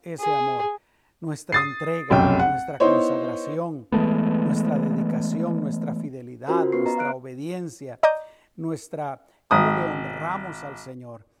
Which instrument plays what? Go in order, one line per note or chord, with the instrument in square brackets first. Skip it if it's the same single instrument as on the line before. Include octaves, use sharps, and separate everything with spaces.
[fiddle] G#4
[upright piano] D#6 A6 C7
F1 B1 F#2 G5
F#5
B3 D#4 E4 C5 C#5
[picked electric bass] E3 G#3 A3 B3
[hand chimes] C#4 F4 F#4 A#4 C5
B3 B4 C#6 C7
B4 D#5 A#5
F5 F6 F#6 D7
[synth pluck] D5 D#5 A#5 D6 D#6 G6
[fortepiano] G#1 D#6